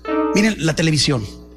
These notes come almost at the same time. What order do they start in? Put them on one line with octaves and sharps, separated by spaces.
A4 D#4 D4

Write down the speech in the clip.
Miren la televisión.